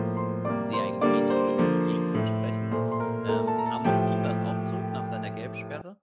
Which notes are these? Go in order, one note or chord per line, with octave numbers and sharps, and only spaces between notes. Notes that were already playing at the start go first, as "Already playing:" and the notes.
Already playing: A2 F3 A#3 C5 C6
C5 C6
C3 G3 A#3 D5 D6
C5 C6
D3 G3 A#3 D5 D6
C5 C6
D3 F3 A#3
A2 A3
A#2 A3 C5 C6
C6
A#4 A#5
A#2 A3 A#4 A#5
A4 A5
A#5
A4 A5
A2 F3 A3 G4 G5